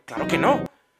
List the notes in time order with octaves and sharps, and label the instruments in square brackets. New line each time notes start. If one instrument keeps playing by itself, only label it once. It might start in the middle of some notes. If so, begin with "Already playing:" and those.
[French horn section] E2 C3 F#3 [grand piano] D#4
[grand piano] E4
D#4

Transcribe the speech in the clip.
Claro que no.